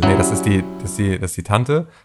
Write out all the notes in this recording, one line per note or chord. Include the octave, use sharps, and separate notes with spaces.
F#3 G3 C#4 E4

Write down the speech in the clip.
Nee, das ist die, das ist die, das ist die Tante.